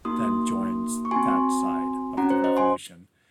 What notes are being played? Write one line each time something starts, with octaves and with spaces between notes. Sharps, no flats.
A#3 D#4 F#4 C6 D#6
C#6
C4 F#4 G#5 C6
C#4 F#4 F#5 A#5
C5
C5 D#5
G#5 C6